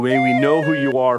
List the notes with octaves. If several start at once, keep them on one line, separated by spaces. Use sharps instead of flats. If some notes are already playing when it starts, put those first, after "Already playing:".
D#5
F5
D#5
C#5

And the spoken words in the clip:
May we know who you are.